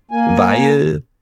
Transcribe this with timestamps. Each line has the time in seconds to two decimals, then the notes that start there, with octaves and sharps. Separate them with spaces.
0.11 A#3 G#5